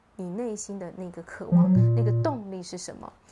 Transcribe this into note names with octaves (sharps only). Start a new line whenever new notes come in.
F3
F#3
A#2